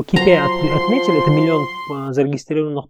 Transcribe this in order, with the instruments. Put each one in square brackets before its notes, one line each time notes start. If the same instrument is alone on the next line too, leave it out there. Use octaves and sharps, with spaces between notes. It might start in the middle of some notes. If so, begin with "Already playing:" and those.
[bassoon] F3 [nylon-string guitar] F#3 F#4 [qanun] A#5 [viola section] C6